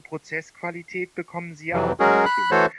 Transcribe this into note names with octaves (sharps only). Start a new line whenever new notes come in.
F2 C3 E3 F#3
F#3 G#3 C#4 F#4 G#4 A#4
B5 F#6
E3 A3 F#4 A4 C5 C#5